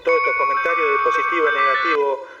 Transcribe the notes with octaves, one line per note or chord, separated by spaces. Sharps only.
C#6 C#7
F#6 D7
C#6
E6 G6
D6
F#6
D6 C#7
G6
C#6
E6 G6
D6 B6
F#6 A6